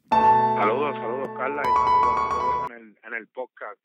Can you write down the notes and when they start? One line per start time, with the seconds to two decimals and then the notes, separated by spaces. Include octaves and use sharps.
0.11 B2 A3 A5
1.64 B5
1.76 C#6
1.87 B5
2.03 C#6
2.17 C#6
2.31 C#6
2.40 B5